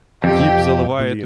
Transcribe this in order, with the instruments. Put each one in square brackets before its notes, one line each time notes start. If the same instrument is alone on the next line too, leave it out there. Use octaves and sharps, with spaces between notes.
[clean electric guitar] F2 [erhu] G4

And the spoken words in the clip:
тіп заливає Блін.